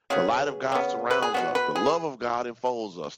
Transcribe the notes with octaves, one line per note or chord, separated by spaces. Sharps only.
C#3 F#3 B3 G#4
C#3 B3
B4
G#4
B2 F#3 B3 F#4
B4
G#4